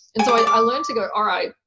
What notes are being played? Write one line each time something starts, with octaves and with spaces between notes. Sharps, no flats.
G#5
D6
D5
D6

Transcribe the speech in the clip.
And so I, I learned to go, all right,